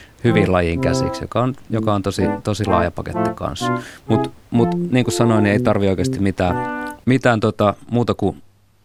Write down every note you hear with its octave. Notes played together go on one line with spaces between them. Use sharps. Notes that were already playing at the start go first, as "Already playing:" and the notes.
E3 A3 C4
C3 C4 E4
A2
G#2 B3 D4
A2 A3 C4
A2 F3 A3
B2 D4 F4
C3 E4 G#4
F3 F4 A4
F4 A4
B2
C3
B2 B3 D4